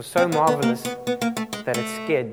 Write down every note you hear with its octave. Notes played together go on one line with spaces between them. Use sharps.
C4
B3
B3
A#3
B3
B3
A#3
A3
G#3
A3